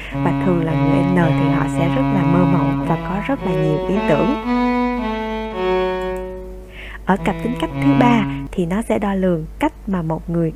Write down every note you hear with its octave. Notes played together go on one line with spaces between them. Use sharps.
C#3
C#3
C#3
C#3
E3
F#3
A3
B3
A3
F#3
E3
C#3